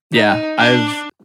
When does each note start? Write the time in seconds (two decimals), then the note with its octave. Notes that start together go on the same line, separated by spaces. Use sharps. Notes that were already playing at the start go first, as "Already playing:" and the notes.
0.13 D#4
0.58 D4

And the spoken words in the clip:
Yeah, I've